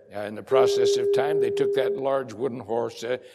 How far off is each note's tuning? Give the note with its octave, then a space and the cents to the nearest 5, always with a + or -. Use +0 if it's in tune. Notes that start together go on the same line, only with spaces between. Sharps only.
G4 +45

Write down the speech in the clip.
Uh, in the process of time, they took that large wooden horse uh,